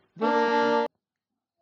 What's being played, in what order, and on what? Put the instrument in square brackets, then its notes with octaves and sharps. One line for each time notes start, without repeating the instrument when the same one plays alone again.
[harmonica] A#3 [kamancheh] D4
[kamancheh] D4